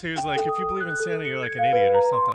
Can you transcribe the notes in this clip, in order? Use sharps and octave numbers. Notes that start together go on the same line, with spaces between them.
G5
A4
D#6
F#6
A4
C#7
G#6
F5
B4
A#5
C6